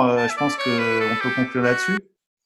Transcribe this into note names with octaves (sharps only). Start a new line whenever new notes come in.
A5
E5
D5
C#5
B4
A4
G4
F#4